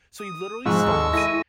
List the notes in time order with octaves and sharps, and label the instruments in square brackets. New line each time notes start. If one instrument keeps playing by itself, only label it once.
[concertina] D#6
[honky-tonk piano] G#2 [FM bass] F3 [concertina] G#3 C#6 E6
[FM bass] D#2 [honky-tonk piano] A4
[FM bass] E4 [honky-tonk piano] A#6 D#7